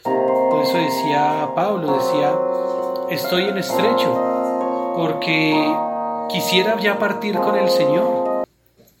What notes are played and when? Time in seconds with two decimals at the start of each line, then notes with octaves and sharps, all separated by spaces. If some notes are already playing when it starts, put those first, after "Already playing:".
0.05 C3 D#3 A#3 A#5
0.28 C6
0.51 C6
0.65 C6
0.74 A#5
0.96 G#5
1.88 F#3 C4 F4
2.78 F#5
3.24 F5
3.36 F#5
3.48 F5
3.69 A#2 F3 C4 F5
4.15 D#5
4.61 C#5
5.52 D#3 A#3 D#4
7.34 F3 G#3 C4
8.25 D#5